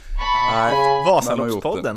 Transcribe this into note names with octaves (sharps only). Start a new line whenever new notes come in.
A5 B5 C#6
C#3 G#5 B5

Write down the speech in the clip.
Nej, man har gjort det. Vasaloppspodden!